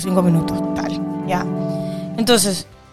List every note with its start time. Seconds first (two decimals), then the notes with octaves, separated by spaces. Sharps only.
0.03 B3 D4
0.14 G3 B3
0.26 F#3 A3
0.38 E3 G3
0.97 F#3 A3
1.21 D3 F#3
1.45 E3 G3